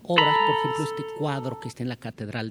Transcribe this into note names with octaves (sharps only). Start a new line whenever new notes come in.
A4 A#5 B5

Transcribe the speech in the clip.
obras, por ejemplo, este cuadro que está en la Catedral